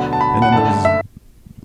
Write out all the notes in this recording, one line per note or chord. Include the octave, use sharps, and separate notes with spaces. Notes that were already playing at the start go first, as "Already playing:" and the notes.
Already playing: E1 D2 D3 F#3 B3
A5
B5
F#5
F#1 F#2 D3 A3 A5
E5